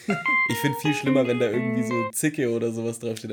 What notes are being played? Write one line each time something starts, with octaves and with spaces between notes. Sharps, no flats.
F5
C6
A#4
G#4
C4
G#4
A3
C5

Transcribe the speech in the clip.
Ich finde viel schlimmer, wenn da irgendwie so Zicke oder sowas draufsteht.